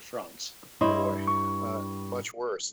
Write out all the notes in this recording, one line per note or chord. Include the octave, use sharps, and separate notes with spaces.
G2 E4 C#5 D#5 C6
C#6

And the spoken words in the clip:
France. Oh boy, uh, much worse.